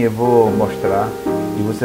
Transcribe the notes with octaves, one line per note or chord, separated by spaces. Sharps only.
G4
G#4
C2 C3 G3 G4 A#4
G#4
G4 A#4
G#2 F3 G#3 D#4 G4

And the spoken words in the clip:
eu vou mostrar e você